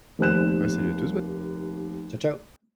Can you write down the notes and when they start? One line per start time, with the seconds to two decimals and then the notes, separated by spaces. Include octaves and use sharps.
0.19 F1 D#2 C5 F#6 E7